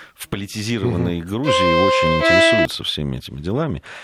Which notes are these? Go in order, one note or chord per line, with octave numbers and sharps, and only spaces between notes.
C5
E4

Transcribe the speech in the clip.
в политизированной угу. Грузии очень интересуются всеми этими делами.